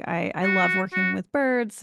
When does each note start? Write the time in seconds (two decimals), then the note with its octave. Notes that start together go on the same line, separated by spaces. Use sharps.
0.43 F#4
0.93 F#4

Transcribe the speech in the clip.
I, I love working with birds.